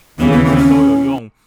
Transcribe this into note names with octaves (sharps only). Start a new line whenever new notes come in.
D#2 C#3 E3 B3
B3
C4
C#4